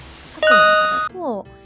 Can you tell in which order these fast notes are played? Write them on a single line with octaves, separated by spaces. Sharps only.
D#5 F#6 D#6